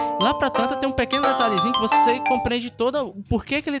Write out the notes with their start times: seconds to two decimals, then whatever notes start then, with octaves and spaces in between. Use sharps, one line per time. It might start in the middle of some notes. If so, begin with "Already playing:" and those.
Already playing: A#3 D4 A4 D5
0.21 C6
0.54 C4 G4 C5
1.13 D6
1.23 C3 F3 C4 E6
1.40 D6
1.58 D6
1.74 C6
1.92 G3 D4 A4 A5
2.09 A5
2.26 G5